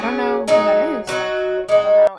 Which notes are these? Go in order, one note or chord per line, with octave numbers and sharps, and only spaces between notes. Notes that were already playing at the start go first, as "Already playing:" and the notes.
Already playing: F#3 C#4 G#4
F#3 D#4 G#4
F#3 D#4 F#4
G#3 D#4 F#4